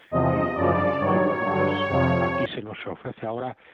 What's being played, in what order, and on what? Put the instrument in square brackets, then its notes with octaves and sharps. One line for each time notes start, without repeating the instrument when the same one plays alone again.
[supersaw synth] E2 C3 F3 D#5
F#2 C#3 F3 D5
G2 D#3 F#3 C#5
G2 D3 F#3
F2 C3 F3